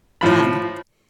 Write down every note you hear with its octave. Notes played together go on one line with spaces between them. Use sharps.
A2 F3 B5